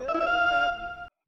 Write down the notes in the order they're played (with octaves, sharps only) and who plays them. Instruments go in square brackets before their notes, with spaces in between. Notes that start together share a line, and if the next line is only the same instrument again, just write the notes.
[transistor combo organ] E5
E4
E5
F5